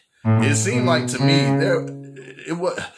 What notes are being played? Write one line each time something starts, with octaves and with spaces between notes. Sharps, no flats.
A2
B2
C#3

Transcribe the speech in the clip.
it seemed like to me there, it was